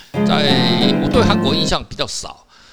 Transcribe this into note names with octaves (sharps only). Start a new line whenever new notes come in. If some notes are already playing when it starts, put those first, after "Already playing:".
C#3 F3 G#3
C3 F3 A3 C#4 F#4
D3 G3 B3 E4 G#4
G#2 F3 A3 C#4 F4
D#3 G3 C4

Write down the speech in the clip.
在我对韩国印象比较少，